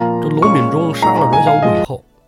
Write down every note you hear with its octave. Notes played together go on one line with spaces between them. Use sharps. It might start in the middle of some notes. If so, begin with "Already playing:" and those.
Already playing: A#2 F3 A#3 F4 A#5
A#2 G#3 C#4 C#6
A#2 G#3 D#4 A#5
A#5
G#5
F5
F3 G#3 F4 D#5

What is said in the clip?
这娄敏忠杀了阮小五以后，